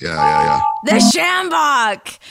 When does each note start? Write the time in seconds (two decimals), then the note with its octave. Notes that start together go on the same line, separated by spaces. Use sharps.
0.17 G#5 A5 D6
0.90 G#3 B3 F5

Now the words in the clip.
Yeah, yeah, yeah. The sjambok.